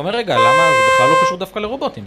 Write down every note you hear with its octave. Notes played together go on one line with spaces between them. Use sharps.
C5